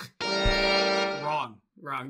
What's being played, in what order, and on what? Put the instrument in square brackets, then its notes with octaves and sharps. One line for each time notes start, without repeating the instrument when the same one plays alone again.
[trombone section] A1 G3 [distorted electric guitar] A#4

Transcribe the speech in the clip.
eh, wrong, wrong.